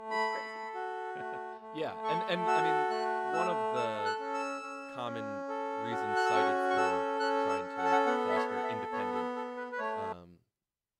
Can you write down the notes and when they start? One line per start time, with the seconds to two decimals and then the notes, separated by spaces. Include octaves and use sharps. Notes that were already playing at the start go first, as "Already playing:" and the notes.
Already playing: A3
0.10 B5
0.32 A4
0.74 F#4
1.19 A3
1.61 A3
2.03 A4 C#6
2.47 F#4 E6
2.90 A3 F#6
3.33 A3 E6
3.76 A4 E6
4.05 F#6
4.19 C#4
4.34 E6
4.62 C#4
5.05 C#4
5.49 A4
5.91 F#4
6.16 F#6
6.26 E6
6.34 C#4 C#6
6.70 C#6
6.77 A4 E6
7.20 C#4 F#6
7.49 E6
7.64 A4
7.78 F#5
7.85 A5
7.92 F#5
8.06 B3 F#5
8.30 E5
8.36 C#5
8.49 A4
8.56 F#5
8.64 E5
8.92 B3 C#5
9.14 A4
9.36 A4
9.57 B4
9.72 B4
9.78 A3 C#5